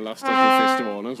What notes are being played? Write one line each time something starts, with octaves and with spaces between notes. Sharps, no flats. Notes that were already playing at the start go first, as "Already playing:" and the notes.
C4